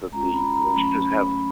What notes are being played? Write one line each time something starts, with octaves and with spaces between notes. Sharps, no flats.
G#3 C#4 F4 A#5
B5
A#5
F#3 A3 C#4 B5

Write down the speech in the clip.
that the shooters have,